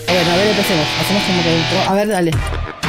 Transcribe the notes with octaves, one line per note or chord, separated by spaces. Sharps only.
E2 B2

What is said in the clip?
Ah, bueno, a ver, empecemos. Hacemos como que... pero- A ver, dale.